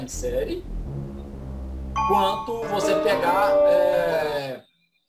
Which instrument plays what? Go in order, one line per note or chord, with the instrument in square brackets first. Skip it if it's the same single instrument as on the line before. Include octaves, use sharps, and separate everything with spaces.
[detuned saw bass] F1
E1
C#2
C2
[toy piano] A5 C#6
[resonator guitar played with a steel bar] D3 E3 A3
D#4 A4 D#5
C3 A3 C4 A#4
D4 G4
E3
B3 A#4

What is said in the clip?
insere. Quanto você pegar é,